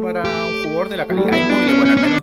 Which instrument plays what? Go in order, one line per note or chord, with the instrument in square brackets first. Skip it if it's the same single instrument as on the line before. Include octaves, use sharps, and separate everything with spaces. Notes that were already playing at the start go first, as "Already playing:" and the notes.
Already playing: [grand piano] A3
[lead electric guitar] G4
[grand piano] F#3
G3
A3
[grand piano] B3 [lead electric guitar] E4
[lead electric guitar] D4
C#4
C#4
C#4
D4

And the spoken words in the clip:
para un jugador de la calidad inmóvil. Bueno, al menos